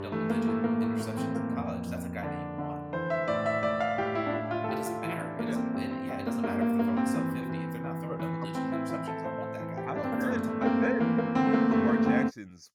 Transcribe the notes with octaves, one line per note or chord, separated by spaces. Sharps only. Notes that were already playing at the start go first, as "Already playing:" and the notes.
Already playing: G2
E3 A3
A#3
A2 A3
A#3
A2 A3
A#3
E3 C4
A#3
F2
F2
D3 D4
D3
E3 C5
E5
A2 D5
E5
A2 D5
F5
A2 G4
E4
D4
A2 E4
F4
A4
A2 G4
F4
E3 E4
D4
E3 A#3
C4
G2 C4
C4
G2 C4
A#3
G2 A#3
A#3
G2 A#3
C4
E3
E3
E3
E3
A2 C4
E4
E3 E4
A4
A2 C5
E3
G4
G2 D4
C4
A#3
G2 A3
A3
C4
G2 A#3
A#3
E3 A#3
A#3
D3 C4
A3
A#3
G2 A3
A#3
D3 C4